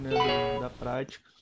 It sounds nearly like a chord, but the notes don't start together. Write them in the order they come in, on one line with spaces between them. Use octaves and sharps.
A4 F#5 B5 G#4 C#5